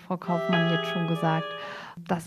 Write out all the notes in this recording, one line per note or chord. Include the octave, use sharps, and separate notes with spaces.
G4 E5
G#4 G#5
D5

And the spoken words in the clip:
Frau Kaufmann jetzt schon gesagt. Das